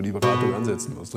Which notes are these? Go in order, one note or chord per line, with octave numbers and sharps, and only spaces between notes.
B2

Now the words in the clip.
die Beratung ansetzen musst,